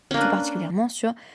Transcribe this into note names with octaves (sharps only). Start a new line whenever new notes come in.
A#3 C#4 D4 B4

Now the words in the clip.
tout particulièrement sur